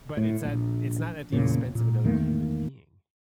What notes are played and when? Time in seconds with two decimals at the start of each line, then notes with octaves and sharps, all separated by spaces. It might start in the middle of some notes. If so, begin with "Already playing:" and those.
0.17 A2
0.45 A#1
1.32 F1 E2 A#2 C#3
1.75 A#2
2.04 E2 D#3 A3 A#3